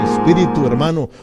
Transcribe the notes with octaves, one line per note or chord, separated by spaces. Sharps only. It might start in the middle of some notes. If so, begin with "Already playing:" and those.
Already playing: G#2 F3 A#3 G#5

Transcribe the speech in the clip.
Espíritu, hermano,